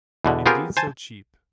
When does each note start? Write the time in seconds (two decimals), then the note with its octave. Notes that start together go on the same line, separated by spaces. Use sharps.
0.25 E2 B2 D3
0.46 B3 C4 F4 G4 G#4 A#4
0.77 C5 G#5 A5